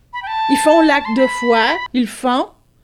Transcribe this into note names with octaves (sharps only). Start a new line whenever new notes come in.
B5
G5
A5
C6
B5